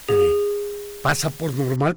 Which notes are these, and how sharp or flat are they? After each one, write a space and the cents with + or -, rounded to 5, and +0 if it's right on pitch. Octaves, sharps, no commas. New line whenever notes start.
G#4 -25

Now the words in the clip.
que pasa por normal